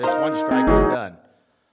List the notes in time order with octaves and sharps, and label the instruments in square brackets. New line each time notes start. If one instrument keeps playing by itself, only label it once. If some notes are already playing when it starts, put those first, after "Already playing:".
[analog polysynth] D#4 [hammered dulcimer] A#4 [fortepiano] C5 F5
[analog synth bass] C4 [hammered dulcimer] G#4
[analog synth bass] G1 [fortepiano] E3 G#3 [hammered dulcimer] F#3